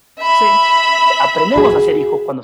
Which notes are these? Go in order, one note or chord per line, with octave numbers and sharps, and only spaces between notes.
E5 B5
F#4 G#4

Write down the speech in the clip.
Sí. Aprendemos a ser hijos cuando